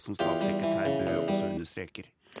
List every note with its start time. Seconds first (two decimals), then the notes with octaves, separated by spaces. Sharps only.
0.19 E2 F4 G4
0.41 G3
0.63 E3
0.85 C#3
1.07 E2
1.28 G3